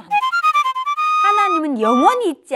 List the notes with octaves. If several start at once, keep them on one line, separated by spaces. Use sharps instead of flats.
G#5
C6
F6
D#6
D6
C6
C6
D6
D#6
D6